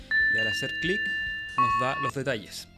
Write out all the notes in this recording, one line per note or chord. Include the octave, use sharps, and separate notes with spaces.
A6
F7
C#6